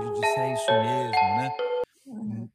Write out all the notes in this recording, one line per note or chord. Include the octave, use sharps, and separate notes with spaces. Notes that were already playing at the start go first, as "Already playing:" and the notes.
Already playing: G#4
E5 A5
A4 C#5
F#5 A5
B4